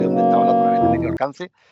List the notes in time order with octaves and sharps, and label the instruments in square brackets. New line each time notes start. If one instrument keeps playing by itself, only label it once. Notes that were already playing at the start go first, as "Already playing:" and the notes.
Already playing: [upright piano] C#3 F#3 B3 D#4
[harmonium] A#3
[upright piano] F2 C3 E3